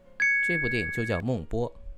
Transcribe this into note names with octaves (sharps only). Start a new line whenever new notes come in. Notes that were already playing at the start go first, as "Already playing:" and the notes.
G#6 C#7